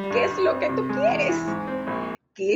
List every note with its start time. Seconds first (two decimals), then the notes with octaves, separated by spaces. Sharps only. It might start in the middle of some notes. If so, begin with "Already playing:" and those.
Already playing: G3
0.11 G2
0.30 G2
0.50 C4
0.69 C3
0.89 G#3
1.09 E2
1.28 E3
1.47 G#2
1.67 C4
1.87 A#1